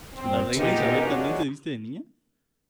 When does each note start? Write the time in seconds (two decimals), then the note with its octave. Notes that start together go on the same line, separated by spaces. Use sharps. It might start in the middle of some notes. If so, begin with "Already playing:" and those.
0.14 C4
0.55 B3 D#4 F4 G4 G#4 A#4
1.03 A#2 C#3 F#3 G#3 D4 F#4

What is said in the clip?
¿La reina Isabel también se viste de niña?